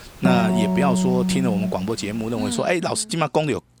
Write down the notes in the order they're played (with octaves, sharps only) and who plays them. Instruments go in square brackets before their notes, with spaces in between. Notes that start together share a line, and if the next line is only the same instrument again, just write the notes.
[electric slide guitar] F#3 C#5 E5 A#5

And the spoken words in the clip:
那也不要说听了我们广播节目认为说，哎，老师今晚攻的有